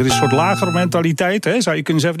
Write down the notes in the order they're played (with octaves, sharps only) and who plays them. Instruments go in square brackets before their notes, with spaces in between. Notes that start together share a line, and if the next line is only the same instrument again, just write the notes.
[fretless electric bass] A#2 [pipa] G#4 G5 [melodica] E6